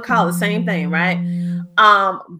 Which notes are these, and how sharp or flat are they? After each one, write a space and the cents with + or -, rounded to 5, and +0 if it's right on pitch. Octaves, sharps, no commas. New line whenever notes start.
F3 +0